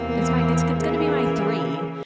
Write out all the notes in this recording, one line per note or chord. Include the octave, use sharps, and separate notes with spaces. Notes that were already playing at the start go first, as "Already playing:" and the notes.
Already playing: E2 C3 E3 A#3
C#3 E3 A#3